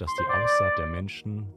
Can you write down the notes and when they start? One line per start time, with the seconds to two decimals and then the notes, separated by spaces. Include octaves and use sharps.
0.07 C6
0.18 C5
0.29 D5